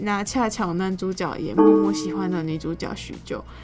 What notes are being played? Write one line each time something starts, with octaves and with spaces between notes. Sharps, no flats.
D#4 A4 A5 C#6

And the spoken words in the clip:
那恰巧男主角也默默喜欢了女主角许久。